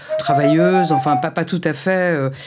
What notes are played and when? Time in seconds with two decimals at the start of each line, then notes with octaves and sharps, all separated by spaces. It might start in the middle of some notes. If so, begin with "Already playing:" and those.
0.10 D#5
0.26 F5
0.41 E5
0.58 D#5
0.73 G5
0.89 G5
1.05 F#5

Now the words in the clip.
travailleuse, enfin pas, pas tout à fait euh,